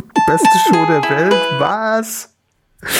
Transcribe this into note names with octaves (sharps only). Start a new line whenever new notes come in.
A5
A5
G#4
E4
B4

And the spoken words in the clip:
beste Show der Welt, was?